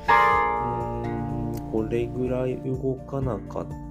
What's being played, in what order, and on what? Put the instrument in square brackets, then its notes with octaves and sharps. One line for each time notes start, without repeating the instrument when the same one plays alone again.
[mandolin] G#4 A#4 D5 C6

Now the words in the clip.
うーん、これぐらい動かなかっ